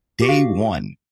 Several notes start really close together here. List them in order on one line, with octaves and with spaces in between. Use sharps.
G4 F#4 F5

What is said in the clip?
day one